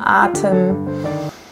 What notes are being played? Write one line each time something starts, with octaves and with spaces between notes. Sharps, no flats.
F4
D3 G4
D3 A4
G2
D3 C5
D#3 D5